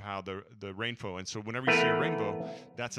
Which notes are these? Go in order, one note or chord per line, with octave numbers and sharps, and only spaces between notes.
E3 A3 B3 A#4 B4